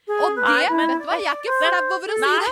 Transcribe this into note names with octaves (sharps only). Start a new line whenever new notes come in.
G#4
B4
E4
D5
C5
A4
G#4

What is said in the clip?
og det, Nei, men vet du hva, jeg er ikke flau over å si Nei,